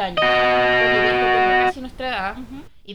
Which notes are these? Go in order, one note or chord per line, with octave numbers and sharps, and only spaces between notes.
F#4 D#5